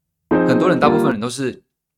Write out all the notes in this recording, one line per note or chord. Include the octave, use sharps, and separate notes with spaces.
F3 C4 D#4 G#4 C5
G3 A#3 F4